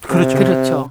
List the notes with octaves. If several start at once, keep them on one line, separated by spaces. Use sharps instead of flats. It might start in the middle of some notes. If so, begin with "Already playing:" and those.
C3